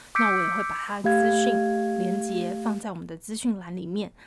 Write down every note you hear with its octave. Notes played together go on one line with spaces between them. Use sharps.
D6 E6 G6 B6 C#7 D7
A3 G4 F5 G#6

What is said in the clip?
那我也会把它的资讯连接放在我们的资讯栏里面。